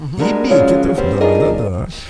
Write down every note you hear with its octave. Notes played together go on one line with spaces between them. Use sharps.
G3 G#3 D4 F#4 A#4
C#3 F3 F#3 G#3 C#4
G3 B3 C4 G4
D4 D#4 F4 G#4 A#4 D#5